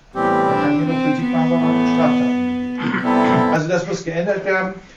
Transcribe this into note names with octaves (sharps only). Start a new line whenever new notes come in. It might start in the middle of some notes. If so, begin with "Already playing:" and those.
A2 E3 G3 B3 C4 G4
D4
C4
B3
A2 E3 A3
C3 G3 B3 C4 E4 A4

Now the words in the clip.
Man kann hier nur Politik machen, weil man Straftaten begeht. Also das muss geändert werden.